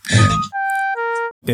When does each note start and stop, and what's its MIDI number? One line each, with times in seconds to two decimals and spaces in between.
0.18 0.43 87
0.54 0.95 79
0.96 1.27 70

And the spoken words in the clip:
É.